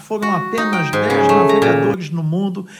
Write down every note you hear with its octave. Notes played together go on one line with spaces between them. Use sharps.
F#4
D#4
G5
G#2
C#3
A3
A#5
A#2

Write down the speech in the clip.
Foram apenas dez navegadores no mundo